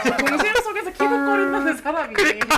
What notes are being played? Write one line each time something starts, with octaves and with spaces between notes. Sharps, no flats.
C#4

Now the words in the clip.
동심 속에서 키득거린다는 사람이